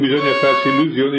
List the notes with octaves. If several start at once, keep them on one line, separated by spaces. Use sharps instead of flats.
C#5 C#6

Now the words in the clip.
bisogna farsi illusioni,